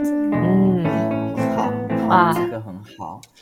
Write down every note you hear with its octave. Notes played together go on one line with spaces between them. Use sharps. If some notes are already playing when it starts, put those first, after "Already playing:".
Already playing: D4
E2 B2 G#3
A2 E3 A3 C#4
C#4
A2 E3 A3 C4
A#3
B3
A2 E3 A3 C4
F4
F4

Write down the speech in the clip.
嗯，好， 很好，很好，这个很好。